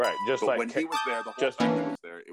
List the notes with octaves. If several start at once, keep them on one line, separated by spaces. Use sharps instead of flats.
B5
A5 D6 D#6 G6
E3 A#3 C#4 D4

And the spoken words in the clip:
Right. Just But like when he was there, the whole just- time he was there, it